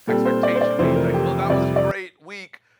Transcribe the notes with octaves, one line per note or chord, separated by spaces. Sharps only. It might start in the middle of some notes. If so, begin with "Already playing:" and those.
A#2 G3 C4 A4
C5
D5
C5
D5
F2 C3 E3 A3 C5
A#4
G4
F2 C3 G3 D5
D5